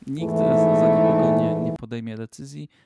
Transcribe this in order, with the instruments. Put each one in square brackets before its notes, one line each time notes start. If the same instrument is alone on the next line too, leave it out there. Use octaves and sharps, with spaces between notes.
[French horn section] E2 G#2 E3 A3